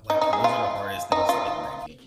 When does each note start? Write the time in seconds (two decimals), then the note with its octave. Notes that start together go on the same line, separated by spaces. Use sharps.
0.10 D#4
0.21 D#4
0.33 G#4
0.44 F4
1.12 D#4
1.29 F4